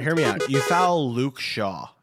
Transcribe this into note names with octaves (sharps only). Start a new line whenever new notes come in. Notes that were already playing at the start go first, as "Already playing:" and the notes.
A#4
F4 G#4
G#4 B4
G#4 B4